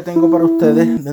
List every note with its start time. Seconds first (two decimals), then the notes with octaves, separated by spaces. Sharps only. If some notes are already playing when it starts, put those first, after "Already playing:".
0.16 E4
0.40 E4
0.63 A#3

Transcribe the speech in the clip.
tengo para ustedes. De